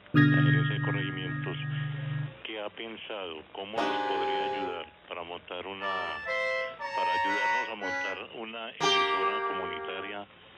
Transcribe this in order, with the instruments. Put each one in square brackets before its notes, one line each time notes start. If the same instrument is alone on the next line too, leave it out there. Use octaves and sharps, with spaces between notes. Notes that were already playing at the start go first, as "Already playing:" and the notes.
[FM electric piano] B2 D3 D#6 F6 G#6 A#6
[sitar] C3 G4 [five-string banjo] D4 D#4 F#4 [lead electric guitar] A#4 C5 [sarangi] G#5
[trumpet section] G3 A#4 D5 [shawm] A5
[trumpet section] C5 [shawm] E5
[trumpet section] C#5 A#5 [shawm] A5
[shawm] B4
[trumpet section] C#4 [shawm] B4
[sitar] A#3 G4